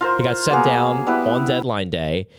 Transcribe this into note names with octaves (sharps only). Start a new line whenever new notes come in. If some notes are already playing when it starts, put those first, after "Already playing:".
F4 A#4 C5
F#3 A#3 B3 G#4
G3 B3 E4 B4